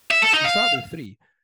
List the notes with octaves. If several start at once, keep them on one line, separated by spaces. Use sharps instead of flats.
E5
A4
D#4
F5